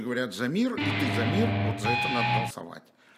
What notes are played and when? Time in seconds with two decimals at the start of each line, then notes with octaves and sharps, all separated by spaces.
0.78 G#2 D4
1.84 B1 G#5